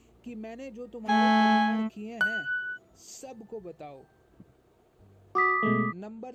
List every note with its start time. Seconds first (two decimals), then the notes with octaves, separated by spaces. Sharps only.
1.09 A3 G#5
2.21 F#6
5.35 F#4 D6 D#6 B6
5.63 B2 G#3 A3